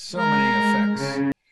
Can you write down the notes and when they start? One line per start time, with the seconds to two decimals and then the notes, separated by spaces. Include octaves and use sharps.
0.15 G#3 A#4
0.96 C#3